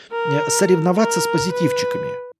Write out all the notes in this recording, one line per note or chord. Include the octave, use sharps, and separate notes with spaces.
A#4
A#4
B4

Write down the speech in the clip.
э, соревноваться с позитивчиками.